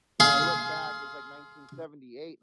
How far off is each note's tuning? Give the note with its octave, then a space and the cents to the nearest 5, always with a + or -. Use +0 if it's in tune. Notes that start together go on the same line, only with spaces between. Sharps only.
G#4 +30 F5 +0 C6 +0